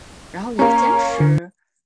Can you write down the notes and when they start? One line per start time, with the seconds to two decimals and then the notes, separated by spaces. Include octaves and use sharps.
0.59 A#3 C#4 A#5
1.20 D3